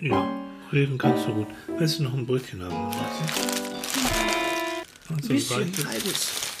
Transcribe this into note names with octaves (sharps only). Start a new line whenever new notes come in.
G3 C#4 G5 C6
A2 D#4 G4 D5 F#5
E4
A#3 G#4 B4
C5 C#5 D#5 F#5
D6
G3 B3 D4 E5
F#5 D6
E4 F4